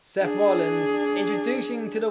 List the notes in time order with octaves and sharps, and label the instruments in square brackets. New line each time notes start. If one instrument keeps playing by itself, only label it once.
[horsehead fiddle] D4 G#4